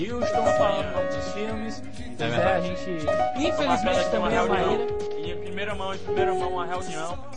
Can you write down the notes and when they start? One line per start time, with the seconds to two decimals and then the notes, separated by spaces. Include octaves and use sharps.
0.22 D#5
0.34 F#5
0.46 D#5
0.60 D#5
0.97 C#5
2.37 D#5
2.46 C#5
3.08 D#5
3.19 F#5
3.44 D#5
3.69 F#5
3.86 C#5
3.94 D#5
4.12 C#5
4.32 A#4
4.50 F#4
4.63 F#4
4.69 G#4
6.07 G#4
6.18 F#4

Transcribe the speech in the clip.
Houston, Amanhã. falando o nome dos filmes. Pois é, a gente. Infelizmente também a Maíra. E em primeira mão, em primeira mão, uma reunião.